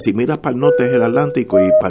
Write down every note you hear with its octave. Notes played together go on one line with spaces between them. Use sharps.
B4
D#5